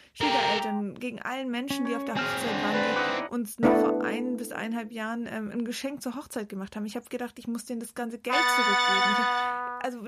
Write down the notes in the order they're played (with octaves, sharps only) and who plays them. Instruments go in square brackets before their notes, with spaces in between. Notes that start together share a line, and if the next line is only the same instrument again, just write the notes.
[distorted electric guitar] A3 A#4 [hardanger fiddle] G4 A#5
[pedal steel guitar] C#4
[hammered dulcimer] C#5
[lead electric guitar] C4 G#4 [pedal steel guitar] G#5 F6
[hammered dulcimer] D3 [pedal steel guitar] D4
[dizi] B4 [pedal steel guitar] D5
[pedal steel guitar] D#4 E4 D5 [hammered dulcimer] D#5 F#5
[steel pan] A3 B3 D4 E4 A4 B4
[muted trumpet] B3 [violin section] F#5 A6